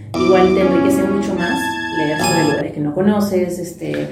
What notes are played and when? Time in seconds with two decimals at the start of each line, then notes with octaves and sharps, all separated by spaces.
0.14 E2 D6
0.60 C#4
1.36 A5 G#6
2.20 A#1 D#2 G#5